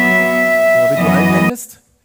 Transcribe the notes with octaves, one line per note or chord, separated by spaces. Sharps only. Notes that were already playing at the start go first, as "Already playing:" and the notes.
Already playing: F#3 B3 E5
F#2 E3 B3 D#5